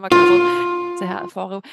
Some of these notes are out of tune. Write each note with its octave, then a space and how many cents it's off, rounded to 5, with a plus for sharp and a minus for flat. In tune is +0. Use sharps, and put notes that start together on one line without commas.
F4 +10